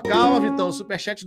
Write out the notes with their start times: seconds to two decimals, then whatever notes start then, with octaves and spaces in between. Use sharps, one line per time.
0.05 A#4
0.14 F4
0.23 C#4